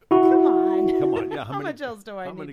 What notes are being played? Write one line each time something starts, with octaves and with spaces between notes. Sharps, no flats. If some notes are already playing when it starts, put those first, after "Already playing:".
E4 F#4